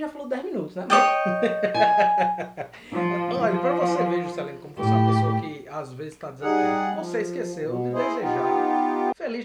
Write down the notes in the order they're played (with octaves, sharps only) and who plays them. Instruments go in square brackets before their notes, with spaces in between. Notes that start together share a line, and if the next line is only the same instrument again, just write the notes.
[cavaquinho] C#5 D#5 G5
[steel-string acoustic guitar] G#5
[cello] F3
F3
A2 G4
[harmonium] G3 D#4 G#4 F#5
F3
B2
E4 G#4 C5 D#5
B3 D#4 F4 G4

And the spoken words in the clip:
já falou 10 minutos, né? Mas Olha, pra você ver, Juscelino, como você é uma pessoa que às vezes está desatenta. Você esqueceu de desejar Feliz